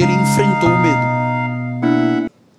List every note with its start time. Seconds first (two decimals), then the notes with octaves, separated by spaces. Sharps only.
0.01 C#3 G#3 D#4 F5
0.66 B2 D#5 D#6
1.82 A#3 D4 E4 E5 F#5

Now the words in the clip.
ele enfrentou o medo.